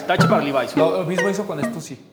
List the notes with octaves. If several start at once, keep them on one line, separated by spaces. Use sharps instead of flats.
C3 E3 F#3 E6 F6
A3
C#4 F#4 A#4
B4 A#5 A#6
A#3 D#5